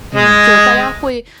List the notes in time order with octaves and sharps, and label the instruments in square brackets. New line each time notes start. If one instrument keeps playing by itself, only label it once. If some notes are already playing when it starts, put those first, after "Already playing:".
[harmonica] G#3 D#5